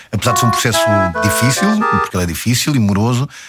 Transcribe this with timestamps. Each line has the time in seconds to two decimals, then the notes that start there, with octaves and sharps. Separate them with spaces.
0.25 F4 F#4
0.73 E4 E5 G#5
1.15 A3 B4
1.56 F4 G4 C5 D5
1.81 G4 G#4 A#4 A5